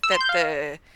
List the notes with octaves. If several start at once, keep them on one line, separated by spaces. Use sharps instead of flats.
E6
C6
G6
F5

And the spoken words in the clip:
that the